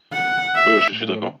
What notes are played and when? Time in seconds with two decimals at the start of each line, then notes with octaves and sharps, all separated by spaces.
0.13 F#5
0.55 E5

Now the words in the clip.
Euh, je suis d'accord.